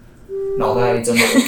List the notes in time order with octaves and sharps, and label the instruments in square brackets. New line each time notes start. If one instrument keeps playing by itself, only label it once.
[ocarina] G4